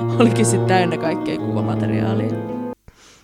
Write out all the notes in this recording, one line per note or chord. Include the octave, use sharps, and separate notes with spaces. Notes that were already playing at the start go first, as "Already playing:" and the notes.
Already playing: A#2 A#3
F#4
F3
F#4
A#3
A#3
D#4
D#4
A2 G#3
D4
G#3
G#3
B3
F3
B3